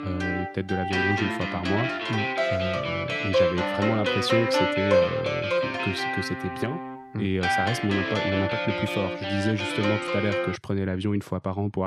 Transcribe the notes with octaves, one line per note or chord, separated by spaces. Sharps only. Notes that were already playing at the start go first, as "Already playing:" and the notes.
Already playing: D3
G4
G4
B2 G4
A2 F4
G2 F4
F2 E4
F2
G2
F4
A2 F4
G4
C3
F3 E5
F3
D5
E3
D3 E5
E3 C5
G2 D4
G2 C4
B2 B3
B2 C4
D3 D4
D3
F2 C5
G2
D3 D5
F3
C5
C3
F4
C3
G4
B2 G4
D3 F4
C3 E4
D3
E3 D4
E3
F3
F3
F3
G3
F3 D4
E3
F3 C4
C4
C4